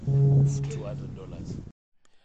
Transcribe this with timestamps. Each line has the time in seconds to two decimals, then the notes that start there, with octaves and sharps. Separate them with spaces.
0.07 C#3